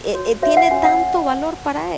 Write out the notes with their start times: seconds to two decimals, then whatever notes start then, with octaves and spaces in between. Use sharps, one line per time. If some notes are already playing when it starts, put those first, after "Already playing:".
0.14 F#4 C#5
0.42 F#4 C#5 E5
0.57 F#5
0.71 C#4 F#4 C#5 G#5
0.85 F#5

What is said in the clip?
eh, tiene tanto valor para